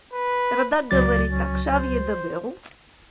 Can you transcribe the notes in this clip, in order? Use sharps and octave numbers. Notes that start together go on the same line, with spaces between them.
B4
C#2 F#3 D5 A6
C#4
C5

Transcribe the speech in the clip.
Радак говорит так, Шав едаберу,